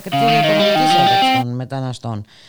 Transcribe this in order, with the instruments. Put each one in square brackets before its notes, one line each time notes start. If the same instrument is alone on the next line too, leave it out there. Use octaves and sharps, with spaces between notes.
[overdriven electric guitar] C#3 [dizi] F5
[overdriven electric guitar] D#3
[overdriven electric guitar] D#3 [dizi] D#5
[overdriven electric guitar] G3
[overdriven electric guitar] D#3 [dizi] G5
[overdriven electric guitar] F3
G3
C4